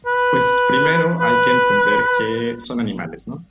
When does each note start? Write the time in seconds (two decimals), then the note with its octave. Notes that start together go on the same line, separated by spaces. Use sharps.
0.06 B4
1.21 B4